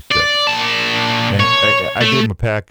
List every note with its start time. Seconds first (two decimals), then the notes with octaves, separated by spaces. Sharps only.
0.11 D5
0.47 A#2 A5
1.40 C#5
2.01 A3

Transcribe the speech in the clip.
sticks. Yeah, I, I gave him a pack.